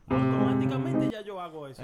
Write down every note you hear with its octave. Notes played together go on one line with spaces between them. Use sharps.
A2 C3
G#3 C4
C#3
G#3 C4 D#4